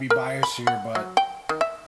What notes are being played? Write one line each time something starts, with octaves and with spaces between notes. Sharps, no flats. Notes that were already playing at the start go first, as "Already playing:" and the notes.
A#4
B5
F#5
F#3
G5
D#3
E5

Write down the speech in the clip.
be biased here, but